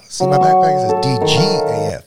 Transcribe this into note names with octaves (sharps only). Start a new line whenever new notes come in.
F#3
C#6
A4
D#3
F5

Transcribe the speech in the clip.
See my backpack? It says D G A F.